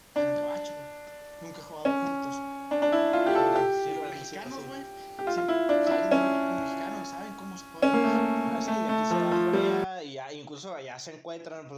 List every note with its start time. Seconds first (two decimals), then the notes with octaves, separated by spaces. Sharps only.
0.16 D4
1.85 C#4
2.71 D4
2.82 D4
2.92 E4
3.13 F4
3.26 G4
3.35 A4
3.56 G4
5.19 G4
5.27 F4
5.37 F4
5.48 E4
5.69 D4
5.86 E4
5.91 D4
6.11 C#4
7.82 C#4
7.93 A#3
8.04 A3
8.15 A#3
8.68 A3
8.89 A3
9.10 F3
9.31 F3
9.53 G3